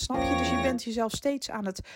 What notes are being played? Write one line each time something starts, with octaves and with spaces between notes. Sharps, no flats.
E2 F3 A#3 C#4 C#5 G5 A#6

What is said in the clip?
Snap je? Dus je bent jezelf steeds aan het